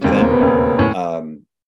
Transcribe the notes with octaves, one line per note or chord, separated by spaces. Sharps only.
E1 D#2 C#3
C4
A#3
B3
E1 D#2 C#3
A2 C#4